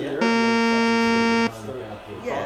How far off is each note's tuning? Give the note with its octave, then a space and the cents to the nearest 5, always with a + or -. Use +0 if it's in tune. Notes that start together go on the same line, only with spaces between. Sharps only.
A#3 -20